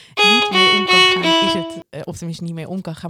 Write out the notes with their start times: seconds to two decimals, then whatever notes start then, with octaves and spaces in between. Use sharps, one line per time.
0.18 G#4
0.53 F#4
0.87 F#4
1.23 E4